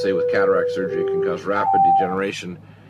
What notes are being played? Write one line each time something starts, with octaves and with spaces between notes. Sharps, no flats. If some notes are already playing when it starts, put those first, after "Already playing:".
Already playing: B4
G4
A5
G5
E5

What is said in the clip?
say with cataract surgery, can cause rapid degeneration,